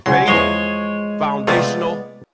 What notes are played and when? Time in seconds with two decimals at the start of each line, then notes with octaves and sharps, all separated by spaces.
0.06 C#2 F#3 F#5 G#5 C6 G#6
0.28 E2 F3 G#3 C#5 D#5 C7
1.47 C3 A3 B3 F4 G#4 D5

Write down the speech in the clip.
faith, foundational